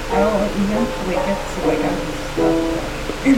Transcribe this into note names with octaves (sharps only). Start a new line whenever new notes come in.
A#4 A#5
G#4 C5 F#5 A5
C#5 D5 F#5 G#5 A#5
D4 D#4 A#4 B4 F#5
E4 G#4 B4 E5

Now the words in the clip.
I'll eventually get to, like, other stuff.